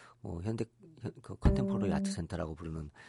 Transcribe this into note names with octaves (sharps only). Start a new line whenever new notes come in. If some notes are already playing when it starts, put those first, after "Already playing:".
G3 G#3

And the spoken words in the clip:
뭐 현대 현- 그 contemporary art center라고 부르는